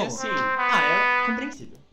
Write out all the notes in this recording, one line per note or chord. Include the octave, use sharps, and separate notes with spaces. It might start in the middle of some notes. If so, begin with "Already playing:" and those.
C4
B3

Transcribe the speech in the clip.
E assim, Ah, é compreensível.